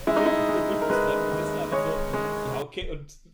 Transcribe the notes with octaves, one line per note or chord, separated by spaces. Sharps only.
G#3 E4
D#4
E4
G#3
A#4
G#3 B4
D#2
G#3 C#5
G#3